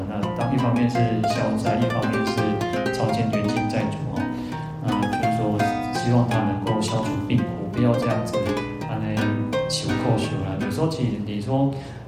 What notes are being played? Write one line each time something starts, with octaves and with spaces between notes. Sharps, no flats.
F3 B5
G#5
G#3 C4 B5
G#5
F3 F5
F5
G#3 D#5
C4
F3 F5
C5
D5
G#3 C4
G4
F4
F3 G4
F4
G#3 C4
G4
D#3 F5
D#5
B3 D#4
G5
D#3
B3 D#4
D#3
B3 D#4 B5
G#5
G5
D#3 F5
B3 D#4 F5
F3 G5
G#3 D4 G#5
F3 B5
B5
G#3 D4
F3
G#3 D4
C5
D5
F3 D#5
C5
G#3 D4 G#4
B4
D#3
G3 B3 D#4
D#3 C5
G3 B3 D#4
D#3
G3 B3 D#4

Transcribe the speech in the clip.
那当一方面是消灾，一方面是超荐冤亲债主哦。那，就是说希望他能够消除病苦，不要这样子啊呢求扣修了。有时候其实你说